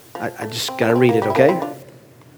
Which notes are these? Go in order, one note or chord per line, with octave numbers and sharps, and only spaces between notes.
F3
A3
C4
A#3
D4
C4
A#3
G3
E4
A#3 D4
C4 E4
D4 F4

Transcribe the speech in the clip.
I, I just got to read it, okay?